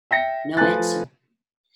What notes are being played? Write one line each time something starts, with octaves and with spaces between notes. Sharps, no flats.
E5 G5 A#6 C#7
F3 A3 B4 G#5 F#6 A6